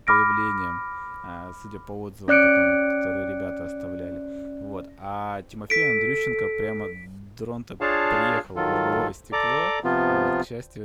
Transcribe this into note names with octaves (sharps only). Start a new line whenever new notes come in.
B5 D6 F6 A#6 D7
C#4 D5 F#6 C#7 D7
A4 B6 D7
D4 F4 G#4 C#5 F5 A5
D#3 F#3 F4 A4
A4 D5 A#5 D6
C3 F3 B3 F4